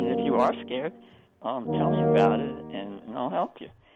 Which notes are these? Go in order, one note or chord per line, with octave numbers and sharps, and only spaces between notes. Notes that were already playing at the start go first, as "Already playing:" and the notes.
Already playing: F#2 D3 G3 A#3
D#2 D#3 F#3 A#3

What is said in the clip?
And if you are scared, um, tell me about it, and, and I'll help you.